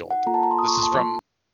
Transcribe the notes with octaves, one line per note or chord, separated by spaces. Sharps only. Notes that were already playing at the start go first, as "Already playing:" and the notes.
Already playing: D#4 F#4
F#5
A#3 F4 A4 A#5
A5
A#5
C6
D#6
C#6
C6
A5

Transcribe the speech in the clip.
old. This is from